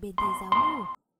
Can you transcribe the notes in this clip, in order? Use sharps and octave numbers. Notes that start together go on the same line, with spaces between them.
C6
C6